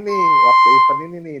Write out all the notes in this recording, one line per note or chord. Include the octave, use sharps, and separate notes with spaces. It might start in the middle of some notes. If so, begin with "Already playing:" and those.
C6